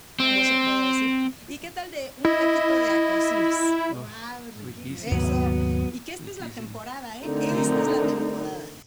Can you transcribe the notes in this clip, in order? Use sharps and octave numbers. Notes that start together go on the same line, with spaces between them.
C4
E4 D#5
D#2 G#2 C#3 F#3 B3
D3 A3 C4 D#4 A#4